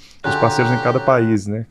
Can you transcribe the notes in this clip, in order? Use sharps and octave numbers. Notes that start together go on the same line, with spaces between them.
D3 F#3 C#4 F4 G4 F#6